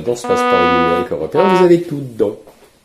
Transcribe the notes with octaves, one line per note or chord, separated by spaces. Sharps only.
B3
F#3